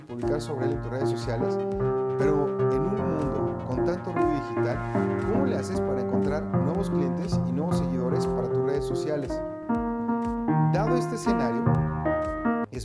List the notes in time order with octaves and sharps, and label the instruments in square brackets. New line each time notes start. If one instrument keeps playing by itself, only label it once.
[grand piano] A#2
A#2
A#2
G3
C3
G3
C3
F1
A#2
A#2
F4
A#2
G2
G2
G3
G2
F2
F3
F2
F2
C3
C3
F3
D#4
A#3
A#3
D#3
F4
A#3
D#2
D#4
A#3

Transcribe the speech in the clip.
publicar sobre él en tus redes sociales, pero en un mundo con tanto ruido digital, ¿Cómo le haces para encontrar nuevos clientes y nuevos seguidores para tus redes sociales? Dado este escenario, es